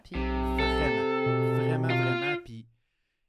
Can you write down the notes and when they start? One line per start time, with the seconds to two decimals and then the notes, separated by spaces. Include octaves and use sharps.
0.15 B1 C3
0.60 A4
1.26 B2
1.90 F4